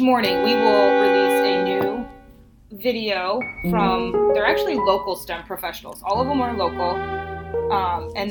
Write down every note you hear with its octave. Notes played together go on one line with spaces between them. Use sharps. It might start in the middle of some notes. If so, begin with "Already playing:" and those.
C#4 G4 B4 G5
C#7
F3
A#3
G#4
C#5
G#4
B5
E2 G4
A#4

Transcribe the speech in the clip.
morning, we will release a new video from. They're actually local STEM professionals. All of them are local. Um, and